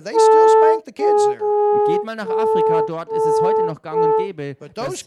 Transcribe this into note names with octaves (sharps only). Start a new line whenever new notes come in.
A4
G#4
G#4
A4
A4
A4